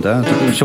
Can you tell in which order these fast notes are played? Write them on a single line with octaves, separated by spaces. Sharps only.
D4 E3 C#4 C#3